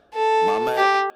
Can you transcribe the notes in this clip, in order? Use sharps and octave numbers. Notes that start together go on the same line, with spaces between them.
A4
G4